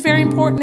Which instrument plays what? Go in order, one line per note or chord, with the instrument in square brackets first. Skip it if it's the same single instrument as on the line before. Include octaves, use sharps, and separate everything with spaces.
[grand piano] C3
D3
C3